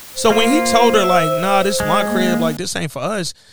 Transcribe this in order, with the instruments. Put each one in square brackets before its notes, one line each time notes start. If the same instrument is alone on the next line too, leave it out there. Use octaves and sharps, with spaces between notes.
[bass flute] C5
[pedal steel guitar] A#3 F4
E5
G#3
[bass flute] A#3